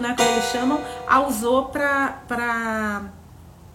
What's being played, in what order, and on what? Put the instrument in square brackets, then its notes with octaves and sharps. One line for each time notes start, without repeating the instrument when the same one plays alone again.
[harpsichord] G4 A#4 B4 F5 F#5 G#5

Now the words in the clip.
né, como eles chamam, a usou para pra...